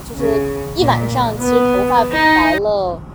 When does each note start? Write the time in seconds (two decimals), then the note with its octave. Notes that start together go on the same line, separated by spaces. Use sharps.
0.17 C#3
0.81 A#2
1.39 B3
2.11 D#4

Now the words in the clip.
就是一晚上，其实头发白了，